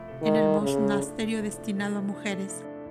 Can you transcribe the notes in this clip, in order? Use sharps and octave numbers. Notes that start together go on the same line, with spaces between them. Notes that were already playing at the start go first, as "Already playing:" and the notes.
D#3
C#3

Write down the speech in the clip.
en el monasterio destinado a mujeres,